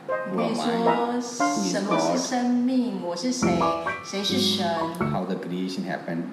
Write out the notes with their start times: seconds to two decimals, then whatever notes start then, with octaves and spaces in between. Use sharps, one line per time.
0.09 C5 D#5
0.38 D6
0.86 A#4 B4 D#5 E5 G#5 A#5
1.40 D4 C#5 F5 C6
1.91 D#4 E4 B4 D6
3.41 C2 F2 A3 E6 D7
3.60 D5 E5 G#5 B5 C#6 D6
3.86 C#6 G6 B6 D7
4.29 G#2 F#3
4.77 B5 C#6
5.00 D2 E6 C#7